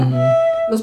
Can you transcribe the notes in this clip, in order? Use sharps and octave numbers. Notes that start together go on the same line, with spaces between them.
E5